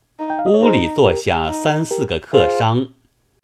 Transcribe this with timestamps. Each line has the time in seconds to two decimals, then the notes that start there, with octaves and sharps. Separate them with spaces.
0.19 D#4
0.30 G5
0.39 F5
0.46 D#5
0.54 C#5
0.62 D#4 G#4 C5
1.05 G4 A#4
1.48 D#4
1.91 G4 A#4
2.33 F4 G#4 C5